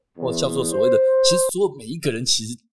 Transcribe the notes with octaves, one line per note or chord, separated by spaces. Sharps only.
E2
C5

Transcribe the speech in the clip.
或叫做所谓的，其实所有每一个人其实